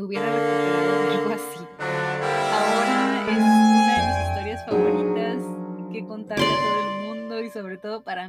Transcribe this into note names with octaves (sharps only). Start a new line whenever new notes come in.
D3 A#3
F2 D3 F#3 D4
G3 A#3 E4
G#3
A3 C4 G#5
F2 A3 D4 G5
F3 F#3 A#3 D4 D#4 G#4
D5 C6 D6